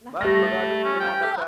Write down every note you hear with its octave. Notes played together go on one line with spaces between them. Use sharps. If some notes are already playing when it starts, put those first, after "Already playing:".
G3 A3 A#6
C#4
G5
G4